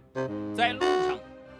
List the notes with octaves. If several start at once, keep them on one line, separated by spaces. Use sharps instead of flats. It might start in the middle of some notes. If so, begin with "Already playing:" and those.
C3
G#2
F#4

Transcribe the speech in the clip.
在路上，